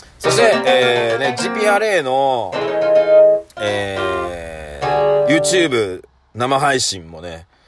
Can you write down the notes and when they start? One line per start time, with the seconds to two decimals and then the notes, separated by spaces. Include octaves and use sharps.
0.24 C3 E3 G3 C#4 D#4
0.38 B3 C#4
0.52 A#3 C4
0.67 A3 B3
0.82 A#3
0.96 A3
1.10 A#3
1.24 A3 B3
1.38 A#3 C4
2.52 A2 E3 G#3 C4 D4
2.61 E4
2.68 C#4 D#4
2.81 D#4 F4
2.95 D#4 F4
3.57 F4
3.67 E4 F#4
3.96 F4 G4
4.81 D3 G3 F#4 G#4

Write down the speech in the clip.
そして、えー、ね、GPRA の、えー、YouTube 生配信もね、